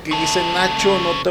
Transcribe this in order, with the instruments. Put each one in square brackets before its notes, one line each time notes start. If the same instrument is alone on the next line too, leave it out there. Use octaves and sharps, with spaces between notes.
[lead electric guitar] C#3 A4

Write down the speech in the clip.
que dice Nacho, no te